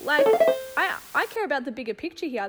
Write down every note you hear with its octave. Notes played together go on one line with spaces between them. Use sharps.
C#5
A4
F5
E5
C5